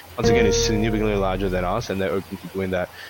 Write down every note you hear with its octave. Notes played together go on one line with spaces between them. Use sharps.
D#1 A#3 D4